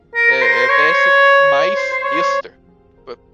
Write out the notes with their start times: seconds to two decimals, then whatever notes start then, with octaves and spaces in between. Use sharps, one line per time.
0.15 A#4
0.32 A#4
0.42 C5
0.69 C#5
1.76 C5
1.92 C5
2.03 C#5